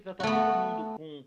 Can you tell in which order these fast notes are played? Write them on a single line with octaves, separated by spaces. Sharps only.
F#4 A3 B3